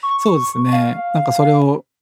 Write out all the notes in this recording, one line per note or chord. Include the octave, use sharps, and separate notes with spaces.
C#6
F5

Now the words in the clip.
そうですね。なんかそれを